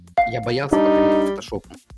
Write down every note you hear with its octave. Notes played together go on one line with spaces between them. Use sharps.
F5
G3 D4 D#4